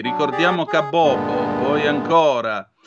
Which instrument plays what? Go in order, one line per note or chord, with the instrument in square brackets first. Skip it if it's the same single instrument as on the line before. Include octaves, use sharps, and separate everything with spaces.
[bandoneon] F#3 D4
G4 G#4 D5
G#4
G2 A#2 D3 G#3 B3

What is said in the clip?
ricordiamo Kabobo, poi ancora